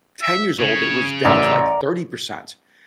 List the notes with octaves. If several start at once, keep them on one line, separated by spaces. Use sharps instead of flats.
E5
C#3 C#5
A1 A#4 D5 E5 F#5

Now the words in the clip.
10 years old, it was down to like 30%.